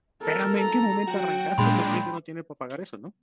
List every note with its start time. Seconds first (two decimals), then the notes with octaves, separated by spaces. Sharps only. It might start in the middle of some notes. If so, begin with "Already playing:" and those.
0.22 A4 A#4
0.58 A4 A#5
1.07 F#3 F#4 G5
1.58 A#2 G#3 D4 B5 C6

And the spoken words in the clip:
espérame, ¿en qué momento arrancaste? El cliente no tiene para pagar eso, ¿no?